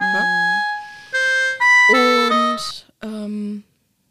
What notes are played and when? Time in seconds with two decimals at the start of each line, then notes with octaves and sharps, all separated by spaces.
0.01 G#5
1.14 C5
1.61 B5
1.94 A4
2.30 D#5